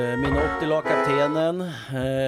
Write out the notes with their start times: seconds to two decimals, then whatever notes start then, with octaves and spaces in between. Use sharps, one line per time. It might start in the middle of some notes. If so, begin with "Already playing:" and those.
Already playing: A#4
0.37 A#3 C#4 F#4 A4
0.84 C4 E4 G#4 A4 B4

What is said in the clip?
Minotti la kaptenen.